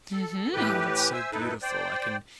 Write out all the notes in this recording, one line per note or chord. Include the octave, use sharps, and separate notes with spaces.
A4
A2 E3 G4 B4
C5 E5 G#5 E6
F#2 D#4 E4 A4 B4
C5 D5 G5